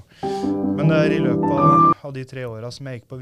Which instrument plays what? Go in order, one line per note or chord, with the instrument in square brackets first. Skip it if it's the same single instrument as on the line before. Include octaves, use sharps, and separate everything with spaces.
[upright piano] G3 G5
G2
G2
E3
G3
G2
G2 A5
D6
E3
D6